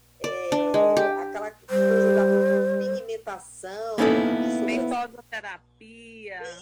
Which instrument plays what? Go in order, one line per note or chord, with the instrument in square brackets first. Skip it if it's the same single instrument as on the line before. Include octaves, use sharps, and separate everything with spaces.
[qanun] D5
D4
G#3
G4
[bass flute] G3 [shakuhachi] C5
[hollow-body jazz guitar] A#3 B3 C#4 D#4 E4 A4